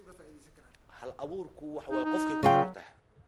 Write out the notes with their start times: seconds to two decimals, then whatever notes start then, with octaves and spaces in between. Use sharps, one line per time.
1.90 D#4
2.04 D#4
2.43 C#3 F#3 F4 G5